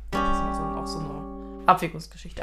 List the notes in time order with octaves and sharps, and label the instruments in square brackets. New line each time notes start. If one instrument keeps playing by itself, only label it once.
[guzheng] G3 C#4 G4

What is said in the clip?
Das ist immer so, auch so eine Abwägungsgeschichte.